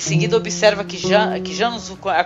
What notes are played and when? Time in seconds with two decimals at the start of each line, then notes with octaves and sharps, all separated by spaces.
0.06 D#3
0.13 F3
1.04 F#3